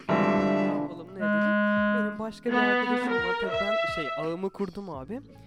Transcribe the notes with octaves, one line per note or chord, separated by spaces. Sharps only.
G#1 D3 E3 F3 G3 E5
G#3
B3
A#4
E5